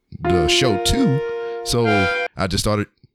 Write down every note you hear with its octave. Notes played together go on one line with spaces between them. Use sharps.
F4
A#4
B4 F5 G5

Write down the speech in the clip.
the show to. So I just started